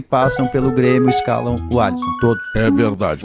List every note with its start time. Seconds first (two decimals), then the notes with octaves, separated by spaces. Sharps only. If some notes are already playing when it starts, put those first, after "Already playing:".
0.22 B4
0.36 F#5
0.62 A4
0.84 G#4
1.08 F#5
1.28 G#5
1.50 E2
1.74 B3
2.02 C#6
2.19 F#6
2.44 F#6
2.67 C#4